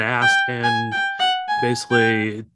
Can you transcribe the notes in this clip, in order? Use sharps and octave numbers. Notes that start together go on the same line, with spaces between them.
G5
G#5
G5
F#5
G#5
G5